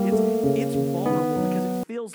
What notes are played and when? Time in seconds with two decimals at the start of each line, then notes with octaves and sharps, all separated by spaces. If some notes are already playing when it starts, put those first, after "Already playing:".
Already playing: G3 A#3
0.12 A3
0.43 C#3
0.74 C#3
1.06 D#3 B3
1.36 F#3